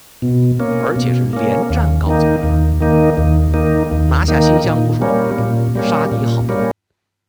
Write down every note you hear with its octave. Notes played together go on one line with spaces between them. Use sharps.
B2
A#3 C#4
B2
A#3 C#4
D#2
D#3 A#3 D#4
D#2
D#3 A#3 D#4
D#2
D#3 A#3 D#4
D#2
D#3 A#3 D#4
A#2
G3 A#3 C#4
A#2
G3 A#3 C#4
A#2
G3 A#3 C#4